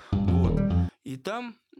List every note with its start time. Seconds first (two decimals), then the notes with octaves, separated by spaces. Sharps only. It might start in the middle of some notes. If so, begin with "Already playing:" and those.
0.12 G2
0.28 F2
0.44 D#1
0.57 G3
0.70 F2